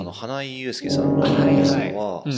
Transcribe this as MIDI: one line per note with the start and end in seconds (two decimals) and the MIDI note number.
0.84 1.96 30
0.84 1.96 50
0.84 1.96 51
0.84 1.96 55
0.84 1.96 61